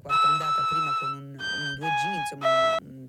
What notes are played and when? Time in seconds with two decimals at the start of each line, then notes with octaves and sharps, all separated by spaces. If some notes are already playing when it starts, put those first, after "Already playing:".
0.11 E6
0.44 E6
1.40 G6
1.83 G#5
2.42 E5